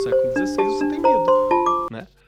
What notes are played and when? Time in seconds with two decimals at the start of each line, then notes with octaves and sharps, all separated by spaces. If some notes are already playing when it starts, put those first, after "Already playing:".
Already playing: G4
0.12 C5
0.36 D4
0.58 G4 A5
0.81 D4
1.04 C5 A#5
1.28 C5 C6
1.51 F4 A5
1.66 D6